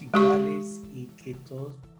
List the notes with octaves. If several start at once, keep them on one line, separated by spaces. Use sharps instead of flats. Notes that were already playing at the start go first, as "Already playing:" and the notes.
G#3 G4 C#6